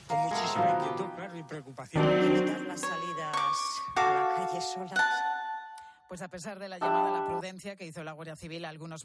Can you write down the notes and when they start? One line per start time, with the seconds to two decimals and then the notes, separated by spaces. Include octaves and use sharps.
0.10 A#3
0.31 G#3 A3 B3 A#4
0.44 C4
0.55 B2 D#3 F3 A#3
0.68 B4
0.82 G4
1.96 D#3 F#3 C4 D4
2.83 C#5
3.33 C#6 D6
3.96 F#4 A4 F5 D6
4.96 F#5 A5
6.81 G3 D4 E5 A5